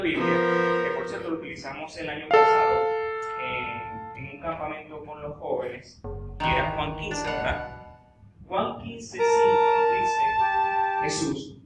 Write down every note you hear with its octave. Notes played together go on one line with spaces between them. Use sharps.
F3 B3 A#4
A4 F5
F#1
D#3 E3
D4
B2 F#5
A#4 A5
G4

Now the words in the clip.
Biblia que por cierto lo utilizamos el año pasado en, un campamento con los jóvenes, y era Juan 15, ¿verdad? Juan 15, 5 nos dice, Jesús,